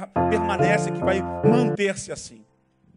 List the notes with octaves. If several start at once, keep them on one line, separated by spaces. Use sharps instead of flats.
F2 F4
D3 F3 F4
F2
D3 F3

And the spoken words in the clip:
permanece, que vai manter-se assim.